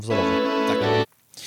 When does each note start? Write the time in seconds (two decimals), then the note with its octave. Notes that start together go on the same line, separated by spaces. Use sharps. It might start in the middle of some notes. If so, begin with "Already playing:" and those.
0.10 A3 C#4 E4 B4
0.45 A3 C#4 E4 B4
0.80 A2 G3 D4 F#4 A4